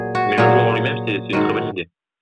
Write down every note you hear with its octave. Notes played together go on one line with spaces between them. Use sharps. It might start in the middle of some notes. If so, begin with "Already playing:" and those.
Already playing: A#2 F#3 G#4
F#4
A#2 F#3 G#4
G#2 D#3 F#3 F#4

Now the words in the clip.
Mais le joueur en lui-même, c'est une très bonne idée.